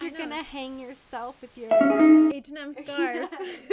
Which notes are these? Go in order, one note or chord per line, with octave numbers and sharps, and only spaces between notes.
E5
C#4
G#4
D#4